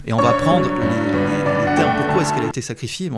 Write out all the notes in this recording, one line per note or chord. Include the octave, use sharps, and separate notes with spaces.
G2 C#5
F#3
G2
G1 B4
G2 D5
F#5
A3 G5
D2 A5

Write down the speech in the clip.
Et on va prendre les, les- les termes pourquoi est-ce qu'elle a été sacrifiée, mais